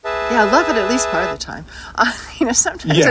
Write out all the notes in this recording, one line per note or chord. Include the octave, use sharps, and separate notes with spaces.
G#4 B4 E5 A5